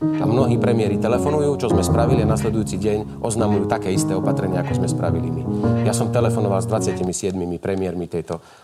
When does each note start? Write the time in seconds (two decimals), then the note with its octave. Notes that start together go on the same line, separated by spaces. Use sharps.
0.01 D#3 D#4
0.20 C#3 C#4
0.39 A#2 A#3
0.57 G#2 G#3
0.85 G#2 G#3
1.13 F#2 F#3
1.70 F2 F3
1.89 D#2 D#3
2.07 C#2 C#3
2.26 C#2 C#3
3.39 G#2 G#3
3.95 D#3 D#4
4.23 C#3 C#4
4.51 C#3 C#4
4.70 B2 B3
4.89 D#3 D#4
5.08 B2 B3
5.45 G#2 G#3
5.63 A#2 A#3
6.20 A#2 A#3
6.76 F#2 F#3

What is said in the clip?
A mnohí premiéry telefonujú, čo sme spravili a nasledujúci deň oznamujú také isté opatrenia, ako sme spravili my. Ja som telefonoval s 27 premiérmi tejto e,